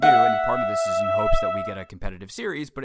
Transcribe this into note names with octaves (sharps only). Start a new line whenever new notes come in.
E5 F#5